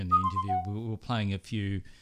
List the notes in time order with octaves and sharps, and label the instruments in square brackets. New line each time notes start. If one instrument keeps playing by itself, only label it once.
[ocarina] D#6
C6
C6
F#5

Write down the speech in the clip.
in the interview. We were playing a few,